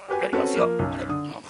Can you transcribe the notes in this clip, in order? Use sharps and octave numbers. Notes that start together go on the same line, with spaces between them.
F#4 G4 B4 G#5
C4 C#4 F#4 A4 B4
F3 A#3 A#4
B1 F#2
D3 D#6